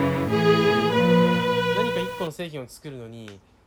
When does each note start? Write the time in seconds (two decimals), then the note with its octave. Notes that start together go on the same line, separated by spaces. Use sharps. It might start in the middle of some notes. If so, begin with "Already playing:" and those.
Already playing: F#2 C#3 E3
0.29 A2 E3 G#4
0.91 A#2 F3 B4